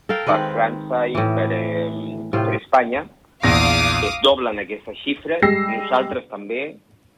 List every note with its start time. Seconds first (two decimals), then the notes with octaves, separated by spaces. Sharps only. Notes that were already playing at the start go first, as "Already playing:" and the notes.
0.09 A4 A#4 F5 G5
0.27 D#3 G#3 C4 B4
1.15 A2 E3
2.33 A2 C3 F4
3.43 A#1 E2 F5 D6 D#6 A#6
5.42 G3 G#3 G4 E6 A#6 C7